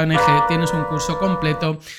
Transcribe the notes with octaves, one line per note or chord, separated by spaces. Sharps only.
A#3 A#4 B4 D5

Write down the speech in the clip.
ONG tienes un curso completo